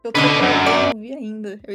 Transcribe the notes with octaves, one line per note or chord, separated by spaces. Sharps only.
D3 C#4 D4 B4 D#5
F#2
D5